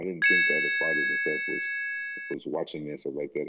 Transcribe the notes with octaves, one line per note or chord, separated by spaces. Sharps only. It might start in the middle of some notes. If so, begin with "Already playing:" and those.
G#6 C#7 E7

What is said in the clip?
I didn't think the other fighters and stuff was was watching me and stuff like that.